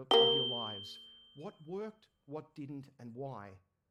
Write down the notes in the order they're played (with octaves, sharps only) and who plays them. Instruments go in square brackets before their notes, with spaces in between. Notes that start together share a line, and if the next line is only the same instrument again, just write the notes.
[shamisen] A#3 G4 [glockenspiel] G7